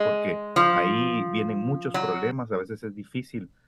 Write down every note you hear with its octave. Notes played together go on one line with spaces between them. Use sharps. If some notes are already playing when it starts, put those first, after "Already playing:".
Already playing: G#3
F3
F#3